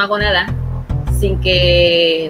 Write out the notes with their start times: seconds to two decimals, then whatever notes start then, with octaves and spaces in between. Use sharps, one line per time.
0.20 D2 D3
0.48 E1
0.89 E1 D3
1.07 B1
1.52 C2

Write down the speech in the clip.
hago nada sin que,